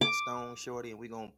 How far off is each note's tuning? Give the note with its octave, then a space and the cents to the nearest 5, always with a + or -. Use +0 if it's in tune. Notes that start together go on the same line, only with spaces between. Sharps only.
D6 +5